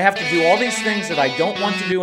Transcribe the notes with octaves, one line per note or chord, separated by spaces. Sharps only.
A3
B3
B3
A3
B3
F#3